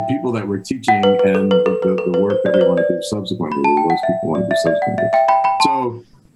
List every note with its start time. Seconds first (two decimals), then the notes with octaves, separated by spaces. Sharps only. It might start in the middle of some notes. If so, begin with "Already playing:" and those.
Already playing: E5 G5
0.88 F#5
1.03 B4
1.19 B4
1.35 A4
1.51 B4
1.66 A4
1.82 B4
1.98 A4
2.14 B4
2.30 C5
2.46 D5
2.54 C5
2.61 B4
2.77 D5
3.52 B5
3.64 A5
3.77 G5
3.90 F#5
4.03 E5
4.35 D5
4.51 E5
4.67 D5
4.82 F#5
4.98 E5
5.13 E5 G5
5.28 G5 B5
5.44 G5 B5
5.60 A5 C6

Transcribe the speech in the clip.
people that we're teaching and the, the work that we want to do subsequently. Those people want to do subsequently. So,